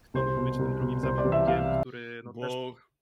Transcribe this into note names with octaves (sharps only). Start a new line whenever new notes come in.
C2 C5
B2
C2
B2
C2 C5
D5
C3 E3
E5
C2 F5